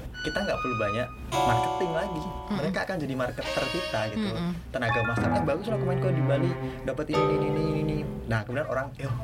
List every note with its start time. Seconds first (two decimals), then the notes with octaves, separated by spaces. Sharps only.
0.16 F#6
0.55 D#6
1.32 F#3 D4 E4 F4
3.41 D#4 C#5
4.89 G#5 C#6 A6 D#7
5.05 F6
5.17 G#1 E2
5.32 G#5
5.67 C3
7.13 C#2 G4 B4 C5 D5 A5 D#6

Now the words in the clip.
kita nggak perlu banyak marketing lagi. Mereka akan jadi marketer kita gitu. Mm-mm. Tenaga master, eh bagus loh kemarin kau di Bali dapat ini ini ini ini ini. Nah kemudian orang, yo